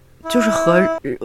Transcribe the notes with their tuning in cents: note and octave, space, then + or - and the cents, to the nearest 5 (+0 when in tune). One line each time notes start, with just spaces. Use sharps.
E4 -20